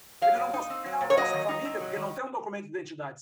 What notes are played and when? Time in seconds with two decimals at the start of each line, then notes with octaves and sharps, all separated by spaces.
0.22 F#3 F5
0.37 A#2
0.54 D#4
0.70 C4
0.86 F#3
1.01 A#2
1.10 C#5
1.17 F#3 D#5
1.33 D#3
1.49 D#4
1.65 C4
1.80 F#3
1.96 D#3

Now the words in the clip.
Ele não consegue ganhar o Bolsa Família, porque não tem um documento de identidade.